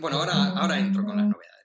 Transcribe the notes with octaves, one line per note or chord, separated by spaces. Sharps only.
D#3
D#3
G3
F#3
G3
F#3
G3
G#3